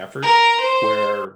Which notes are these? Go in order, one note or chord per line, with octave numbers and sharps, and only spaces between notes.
A#4
C5